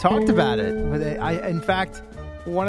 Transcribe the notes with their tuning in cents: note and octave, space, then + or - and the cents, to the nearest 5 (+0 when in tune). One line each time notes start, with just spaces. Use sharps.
A3 -25